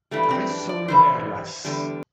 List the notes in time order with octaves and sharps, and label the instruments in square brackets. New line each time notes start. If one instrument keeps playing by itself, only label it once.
[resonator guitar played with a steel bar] G2 E3 G3 A3
A3
C4
D4
D5
G2 E3 G3 C5
E2 D3 G3